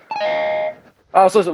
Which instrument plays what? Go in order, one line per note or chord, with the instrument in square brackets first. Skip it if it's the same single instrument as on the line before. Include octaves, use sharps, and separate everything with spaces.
[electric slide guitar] A5
G#5
D#5
F5